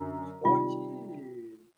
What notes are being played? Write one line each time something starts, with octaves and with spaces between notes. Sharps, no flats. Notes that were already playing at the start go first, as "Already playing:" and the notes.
Already playing: F#2 D3
C3 D#3 G3 F4